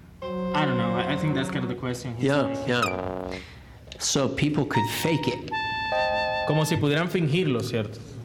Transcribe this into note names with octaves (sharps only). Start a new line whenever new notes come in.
F#3 C5
C#4
F#2 D#6 D7
A#5
A5
C5 D#5 G5